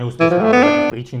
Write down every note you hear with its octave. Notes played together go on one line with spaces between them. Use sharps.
E3
F3
A3
B3
D4